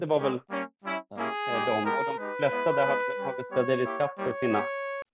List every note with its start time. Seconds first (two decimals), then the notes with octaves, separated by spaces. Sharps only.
0.17 G#3 C#4 G4
0.50 G3 A#3 C#4
0.84 G3 C#4 E4
1.17 A#3 C#4 E4 G4 G#4
1.51 G#3 D#4 G4
1.84 G#3 B3 G4 A#4
2.18 G#3 D#4 G4 B4
2.51 G#3 B3 E4
2.85 G#3 B3 D#4
3.18 G3 C#4 G4
3.51 G3 B3 G4 C#5
3.85 A#3 E4 G4
4.18 G3 A#3 D#4 G4 C#5
4.51 B3 G4